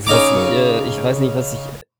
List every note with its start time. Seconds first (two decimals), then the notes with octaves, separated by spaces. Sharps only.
0.07 C#3 D#4 A#5 D6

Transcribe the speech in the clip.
Also was ich, äh, äh, ich weiß nicht, was ich,